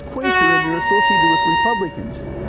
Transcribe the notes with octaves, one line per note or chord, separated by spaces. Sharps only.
F#4
A#5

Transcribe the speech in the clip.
Quaker and they're associated with Republicans.